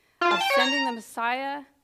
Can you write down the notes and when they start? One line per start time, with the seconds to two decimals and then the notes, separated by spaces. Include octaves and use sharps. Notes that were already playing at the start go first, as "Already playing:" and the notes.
0.21 F4
0.31 A5
0.41 G5
0.50 C#5
0.60 A#5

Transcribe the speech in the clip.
of sending the Messiah